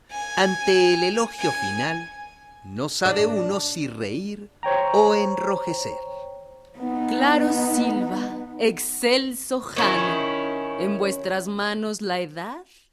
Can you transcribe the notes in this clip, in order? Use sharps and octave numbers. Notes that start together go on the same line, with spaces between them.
G#5
G#5
D4
C5 C#5 G5 A#5
B3 D#4
D#3 C#4 E4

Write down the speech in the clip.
Ante el elogio final, no sabe uno si reír o enrojecer. Claro Silva, excelso Jano, en vuestras manos la edad